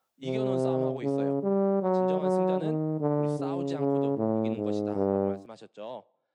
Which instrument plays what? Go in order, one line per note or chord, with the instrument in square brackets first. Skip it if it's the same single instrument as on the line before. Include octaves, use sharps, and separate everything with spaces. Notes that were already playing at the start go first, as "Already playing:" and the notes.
[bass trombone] C3
C#3
G3
F#3
F#3
D#3
D3
C#3
C#3
A2
G#2
G2